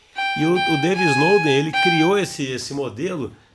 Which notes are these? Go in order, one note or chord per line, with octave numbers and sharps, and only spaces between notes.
G5
G5
G#5
G5